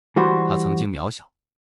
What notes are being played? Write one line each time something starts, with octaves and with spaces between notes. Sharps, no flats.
E3 G3 F#4 C5